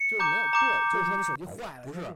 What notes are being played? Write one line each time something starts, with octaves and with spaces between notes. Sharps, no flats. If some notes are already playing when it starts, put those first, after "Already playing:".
Already playing: C#7
A#5 D6 G6
A#5 D6 G6